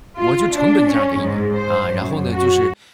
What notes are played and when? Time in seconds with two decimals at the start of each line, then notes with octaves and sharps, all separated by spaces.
0.18 F4
0.51 D4
0.89 C#4
1.20 G#2
1.55 C5
1.91 F#2
2.33 F#4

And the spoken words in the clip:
我就成本价给你啊，然后呢，就是